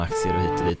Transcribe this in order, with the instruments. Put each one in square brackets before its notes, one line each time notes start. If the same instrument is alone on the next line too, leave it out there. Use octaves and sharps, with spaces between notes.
[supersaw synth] G2 D3 B3 [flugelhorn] A4